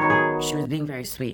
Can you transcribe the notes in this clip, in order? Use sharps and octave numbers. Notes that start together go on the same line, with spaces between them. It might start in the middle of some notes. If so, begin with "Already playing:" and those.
Already playing: D#3 F#3 B3 C#5
G#4